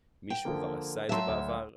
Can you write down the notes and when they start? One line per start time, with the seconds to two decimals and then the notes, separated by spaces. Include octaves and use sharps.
0.30 G5
0.45 D3 F3 A#3
1.09 F#3 E5 F5 A5 C6
1.28 D2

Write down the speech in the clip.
מישהו כבר עשה את זה בעבר,